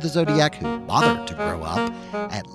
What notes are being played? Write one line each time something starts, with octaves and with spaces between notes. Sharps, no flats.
G#3
A#3
A#3
G#3
A#3
G#3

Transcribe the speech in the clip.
the zodiac who bothered to grow up, at